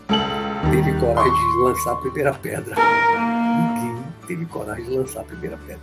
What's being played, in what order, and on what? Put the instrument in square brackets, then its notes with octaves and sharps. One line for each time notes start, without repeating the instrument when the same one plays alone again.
[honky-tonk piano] C#2 A4 F#7
[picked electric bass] D#2 [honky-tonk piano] D#3 G3
[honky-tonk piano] C6 C#6
[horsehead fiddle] A#4
A#3